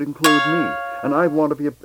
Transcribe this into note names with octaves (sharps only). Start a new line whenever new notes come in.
C#5 F5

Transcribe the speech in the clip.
include me. And I want to be,